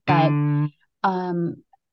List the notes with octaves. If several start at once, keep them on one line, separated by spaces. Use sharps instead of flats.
D3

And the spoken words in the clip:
But um,